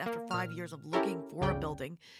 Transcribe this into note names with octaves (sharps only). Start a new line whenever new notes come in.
A#3
A#2 F6
C#4 E4 G4 A4 A#4
G1 C#2 C#3 D5 G5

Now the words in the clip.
after five years of looking for a building.